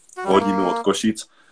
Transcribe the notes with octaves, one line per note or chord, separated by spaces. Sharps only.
F#4
G3
E4
A#3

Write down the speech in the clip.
hodinu od Košic,